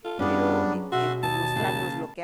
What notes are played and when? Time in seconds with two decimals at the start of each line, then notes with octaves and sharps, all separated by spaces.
0.05 F4 A4
0.19 F#2 G3 B3 C#4 D4 G#4
0.65 F#3
0.92 B2 F#4 E5 C6
1.23 D#2 D#4 A5
1.56 C#3 A#3